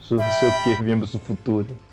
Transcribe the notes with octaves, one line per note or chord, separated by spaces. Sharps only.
G3 E5 G5 B5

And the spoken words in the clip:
Não sei o que, viemos do futuro.